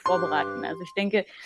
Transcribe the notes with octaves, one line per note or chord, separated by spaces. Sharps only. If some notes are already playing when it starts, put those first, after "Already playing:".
G2 G4 C5 C6 D6 F#6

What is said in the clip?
vorbereiten. Also ich denke,